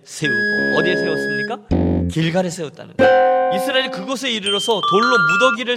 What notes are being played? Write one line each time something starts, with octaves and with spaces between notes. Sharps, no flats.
G#3 G#6
C#2
G1 F2
C4 C5 F#5
G7
D6
F6
F6
E7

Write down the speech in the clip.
세우고 어디에 세웠습니까? 길갈에 세웠다는 거예요. 이스라엘이 그곳에 이르러서 돌로 무더기를